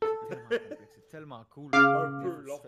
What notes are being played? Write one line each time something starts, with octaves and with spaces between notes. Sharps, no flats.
A4
C#3 F5 D6 F6